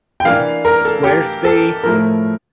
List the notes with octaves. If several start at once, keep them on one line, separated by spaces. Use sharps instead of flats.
G5
E3 A#3 D4 F5
A#4
A4
G4
A4
A2 F3 A3 E4 A#4